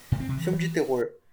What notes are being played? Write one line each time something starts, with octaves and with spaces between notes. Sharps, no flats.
A2
C4
C3
E3